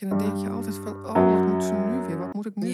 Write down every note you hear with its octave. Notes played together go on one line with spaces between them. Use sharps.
G2 G3
F#2 F#3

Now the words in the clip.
En dan denk je altijd van, oh, wat moet ze nu weer? Wat moet ik nu Ja.